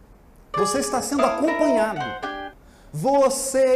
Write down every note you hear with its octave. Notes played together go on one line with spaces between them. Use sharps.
G#4 D5
E4 F5 A5 D#6
E4 A#4 E5
C5 F#5
D4 G4 G5 G#5